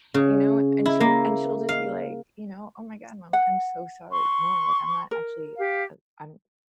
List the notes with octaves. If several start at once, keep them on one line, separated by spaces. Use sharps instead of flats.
C#3
E4
A#3
F5
F#5
C6 C#6
A#4
G4 F5